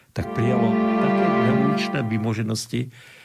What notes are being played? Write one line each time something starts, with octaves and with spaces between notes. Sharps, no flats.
G3 A3 F4 G4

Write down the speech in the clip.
tak prijalo také revolučné vymoženosti,